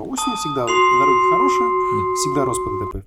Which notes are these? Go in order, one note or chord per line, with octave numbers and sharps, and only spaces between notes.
A5 D#6
F#4 C6 C7 F7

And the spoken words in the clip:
Осенью всегда дороги хорошие, Да. всегда рост по ДТП.